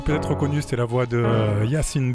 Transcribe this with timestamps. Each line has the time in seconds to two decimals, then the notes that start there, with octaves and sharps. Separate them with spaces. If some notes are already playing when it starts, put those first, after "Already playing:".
Already playing: C#4
0.10 F#2 C#3 E3
1.24 C#2 C3 E3 G#3